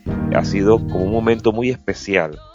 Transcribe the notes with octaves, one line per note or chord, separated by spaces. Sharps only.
D#1 G2 D#3 A#3